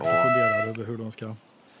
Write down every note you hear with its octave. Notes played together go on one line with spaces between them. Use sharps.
E5